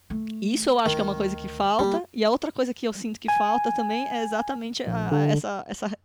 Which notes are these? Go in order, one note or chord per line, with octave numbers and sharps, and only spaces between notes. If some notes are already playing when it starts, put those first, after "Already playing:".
A3
D2 D#3
G3 A#3
G#5
A#1
D3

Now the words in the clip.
isso eu acho que é uma coisa que falta. E a outra coisa que eu sinto que falta também é exatamente a- essa, essa